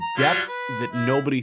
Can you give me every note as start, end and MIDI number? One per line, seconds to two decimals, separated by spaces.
0.01 0.15 82
0.17 0.41 54
0.17 0.41 55
0.17 0.41 65
0.48 0.86 71
0.92 1.19 64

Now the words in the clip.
depth that nobody